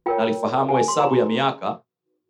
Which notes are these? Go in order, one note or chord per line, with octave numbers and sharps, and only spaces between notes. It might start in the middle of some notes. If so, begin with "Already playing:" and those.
F4 A#4 C#5 G5
G4 C5 G#5
C6
A#5
C#4 G#4 C5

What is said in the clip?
nalifahamu hesabu ya miaka